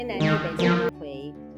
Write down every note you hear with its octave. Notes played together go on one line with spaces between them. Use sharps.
A#3
D#3 G#3
F3 A#3